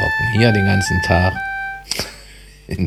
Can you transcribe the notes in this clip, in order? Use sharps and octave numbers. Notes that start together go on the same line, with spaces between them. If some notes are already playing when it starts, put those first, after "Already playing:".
Already playing: A5
G5
A5
G5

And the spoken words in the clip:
hocken hier den ganzen Tag in